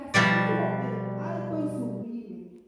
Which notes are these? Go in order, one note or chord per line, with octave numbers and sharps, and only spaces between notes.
B2 F3 G3 D5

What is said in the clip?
así dijo el alto y sublime,